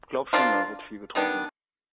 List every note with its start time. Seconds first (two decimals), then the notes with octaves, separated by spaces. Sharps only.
0.33 F3 A#3 D4 F4
1.15 D#3 G3 B3 D4